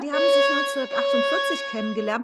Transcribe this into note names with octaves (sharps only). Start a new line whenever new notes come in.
C#5
C#5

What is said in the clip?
die haben sich 1948 kennengelernt